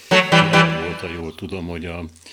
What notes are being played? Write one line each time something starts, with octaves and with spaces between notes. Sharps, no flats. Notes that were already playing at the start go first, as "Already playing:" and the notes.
F#3 A3
E3 G3
E3 G3